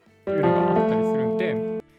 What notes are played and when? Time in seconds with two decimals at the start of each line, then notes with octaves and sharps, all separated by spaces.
0.27 G3
0.43 F3
0.59 G3
0.76 A3